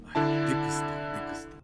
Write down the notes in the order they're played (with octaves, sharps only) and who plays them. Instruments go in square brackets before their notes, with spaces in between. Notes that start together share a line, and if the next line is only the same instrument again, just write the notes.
[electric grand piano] D3 D4 E4 A5